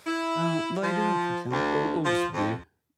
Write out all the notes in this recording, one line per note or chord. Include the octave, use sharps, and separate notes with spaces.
E4
F3
D2
F3
F2